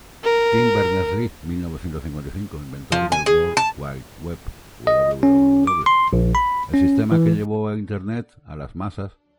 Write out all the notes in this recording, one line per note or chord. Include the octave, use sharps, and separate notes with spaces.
A#4
F3
G#5
G#4
A5
D#5
C#4
D6
C6
A#1
B5
C#4
E3